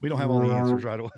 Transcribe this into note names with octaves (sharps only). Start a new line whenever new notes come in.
B2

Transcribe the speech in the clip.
we don't have all the answers right away.